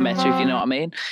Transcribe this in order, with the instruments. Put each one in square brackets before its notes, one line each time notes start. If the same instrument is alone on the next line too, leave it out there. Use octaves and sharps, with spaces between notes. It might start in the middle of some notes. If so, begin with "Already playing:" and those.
Already playing: [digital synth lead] F#3
[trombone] C4